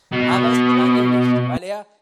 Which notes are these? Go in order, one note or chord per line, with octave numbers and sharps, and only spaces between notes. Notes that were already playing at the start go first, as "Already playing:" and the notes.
B2